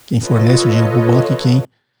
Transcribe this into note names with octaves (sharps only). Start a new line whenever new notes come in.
F4 A4 B4 C#5 D#5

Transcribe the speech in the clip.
Quem fornece o dinheiro para o banco e quem